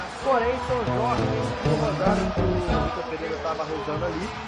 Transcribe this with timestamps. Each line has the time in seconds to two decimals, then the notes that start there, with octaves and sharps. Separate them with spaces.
0.87 B2
1.18 A2 C3
1.65 D3 D#3
2.06 D1 F#3 A3
2.37 F1 G2 F3
2.68 A1 D2 A3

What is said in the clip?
porém São Jorge e o Rosário, que o Vitor Pereira estava rodando ali,